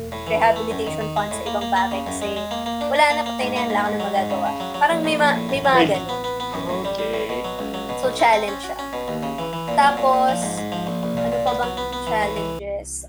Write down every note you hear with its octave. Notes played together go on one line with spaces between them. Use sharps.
A2
E3
E3
A3
F#2
D#3
D#3
G#3
A2
A#3
A#3
A#3
C#3
F#2
G#3
G#3
A#3
A#3
D4
D4
A#3
A#3
G#2
A#3
G#2
G#2
F#3
G#2
C#3
C#3
F#3
F#3
A#1
A2
A#1
A2
F#2
F#3
F#2
F#3
B3
B3
B3
F#2
A2
G3
G3
A2
B2
F#3
C#2
F#3
B2
B1
C4
C4
C#4
F#4
C#4
B2
D#2
C#3
E3
E3
A#2
F#3
A#2
A#2
F3
G#2
G#2
F3
A#1
A#1
A#2
A#2
B3
F#3
B3
B3
E3
A2
E3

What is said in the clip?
rehabilitation fund sa ibang bagay kasi wala na, patay na yan, wala ka na magagawa. Parang may, ma- may mga May- ganun. okay. So, challenge siya. Tapos, ano pa bang challenges?